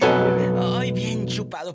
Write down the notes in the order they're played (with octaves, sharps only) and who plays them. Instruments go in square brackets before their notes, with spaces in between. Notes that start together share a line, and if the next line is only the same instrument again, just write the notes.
[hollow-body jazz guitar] B1 F2 F#3 B3 A4 G#5